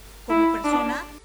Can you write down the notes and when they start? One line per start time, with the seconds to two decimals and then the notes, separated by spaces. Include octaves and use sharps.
0.29 E4
0.64 D4